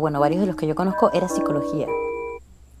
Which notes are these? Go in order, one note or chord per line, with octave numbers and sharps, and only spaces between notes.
D#4
D#5 B5 G6
D4 E4 B4 D5 D#5 C#6
F4 G#4 A#4 G5 B5 D7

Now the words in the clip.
bueno, varios de los que yo conozco, era psicología.